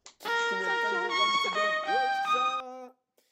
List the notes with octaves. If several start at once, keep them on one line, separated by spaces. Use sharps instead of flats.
A#4
A#4
C#6
D#5
G5
D#6